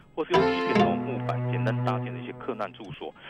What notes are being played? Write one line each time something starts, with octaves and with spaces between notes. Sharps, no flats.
C4 E4 F4 G4 A4
B2 G#3 F4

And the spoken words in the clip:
或是用几片那种木板简单搭建的一些客难住所。